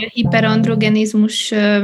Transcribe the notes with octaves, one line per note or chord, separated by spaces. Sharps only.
C#3 F3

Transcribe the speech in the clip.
hiperandrogenizmus